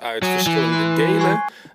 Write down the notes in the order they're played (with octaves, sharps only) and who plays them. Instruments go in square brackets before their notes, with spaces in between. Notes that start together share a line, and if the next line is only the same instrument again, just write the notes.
[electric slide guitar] F#3 [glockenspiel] G#5 D#6 G#6 D#7
[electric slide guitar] E3
[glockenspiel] C6 F#6 C7
G#5 C#6 G#6 C7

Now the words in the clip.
uit verschillende delen.